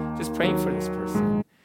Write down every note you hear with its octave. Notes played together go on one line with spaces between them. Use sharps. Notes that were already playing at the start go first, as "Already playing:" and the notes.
Already playing: D#2 D#3 A#3
D#2 D#3 F#3
A#1 G#2 D#3 G#3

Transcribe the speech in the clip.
just praying for this person